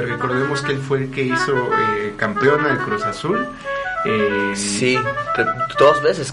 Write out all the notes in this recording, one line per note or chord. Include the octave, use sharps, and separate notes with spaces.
D4
B3
C#4
C#4
C#4
D4
E4
F#4
B4
A4
G#4
B4
D4
E4
F#4
F#4
E5
D5
C#5
F#5
E5
D5
C#5
B4
A4
C#5
D5
E5
F#5
E5
E5
D5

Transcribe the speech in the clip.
recordemos que él fue el que hizo eh, campeona de Cruz Azul. Eh, Sí, dos veces